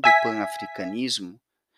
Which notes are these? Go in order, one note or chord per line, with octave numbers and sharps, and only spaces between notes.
E5 G#5 B6